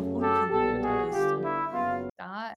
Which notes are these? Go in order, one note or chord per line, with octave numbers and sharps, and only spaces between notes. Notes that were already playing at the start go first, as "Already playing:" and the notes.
Already playing: F#2 C#3 F#3 A3 C#4
G4 A4
B1 A#2 G3 B3 G4 A4
F#4 G#4
G1 G2 D3 F4 G4
E4
F#1 F#2 C#3 F#3 B3 F4